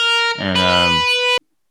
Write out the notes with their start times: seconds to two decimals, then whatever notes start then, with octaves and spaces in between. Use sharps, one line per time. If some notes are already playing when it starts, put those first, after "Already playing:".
Already playing: A#4
0.56 B4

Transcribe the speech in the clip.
and um,